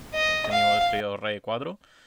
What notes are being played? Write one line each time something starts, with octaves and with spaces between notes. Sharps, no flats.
D#5
F5